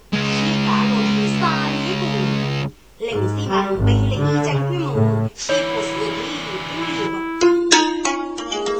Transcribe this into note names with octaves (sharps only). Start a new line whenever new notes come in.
C#2 G#3
G#2
G3
G#1
D3
C#3
A2
D3 E3 E4 C#5
E4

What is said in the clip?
先嫁落去三月功名，临时门背了一张棺木，先不尸体并列个。